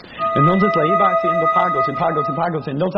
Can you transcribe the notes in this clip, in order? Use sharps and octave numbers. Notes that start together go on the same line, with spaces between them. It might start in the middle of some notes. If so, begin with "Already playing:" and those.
E5 D#6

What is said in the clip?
Entonces le iba haciendo pagos y pagos y pagos. En dos